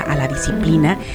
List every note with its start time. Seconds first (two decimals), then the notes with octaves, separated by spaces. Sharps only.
0.02 E3 C5 D#5 E5 C#7
0.15 A6 A#6
0.32 D6 F#6 G#6 A6
0.49 F#3 G#3 A3 C4 E4
0.70 C4 B5
0.84 F#5